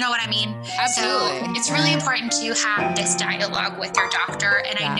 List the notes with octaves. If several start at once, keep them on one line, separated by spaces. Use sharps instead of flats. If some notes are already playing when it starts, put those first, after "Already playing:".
A#2
F#5
F#4
A#3
D#3 D4
D4 F5
F#1 F#2 F3 E5 G5 D#7
A#4 B5 D6
G1
C5